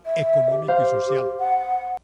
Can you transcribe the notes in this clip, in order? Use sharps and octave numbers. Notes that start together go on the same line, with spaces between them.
E5
G4
C5 F5 C6
F#5